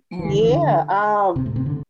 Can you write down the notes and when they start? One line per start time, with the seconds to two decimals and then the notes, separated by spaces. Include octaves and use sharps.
0.19 E3
0.29 D3
0.39 E3
0.48 D3
1.36 C3
1.46 A2
1.56 C3
1.66 D3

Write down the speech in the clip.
And Yeah. Um,